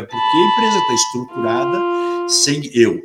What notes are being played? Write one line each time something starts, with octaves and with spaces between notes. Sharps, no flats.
A5 B5
F4